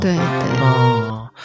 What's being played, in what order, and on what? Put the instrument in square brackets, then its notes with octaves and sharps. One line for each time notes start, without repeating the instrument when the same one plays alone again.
[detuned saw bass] C3 [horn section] F3 G3
[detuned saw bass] B2 [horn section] A#4